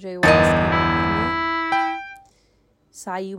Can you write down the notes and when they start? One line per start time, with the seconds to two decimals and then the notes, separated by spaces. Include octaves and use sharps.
0.23 G1 E2 D#4 A#4 D#5 A6
0.72 E4
1.72 G5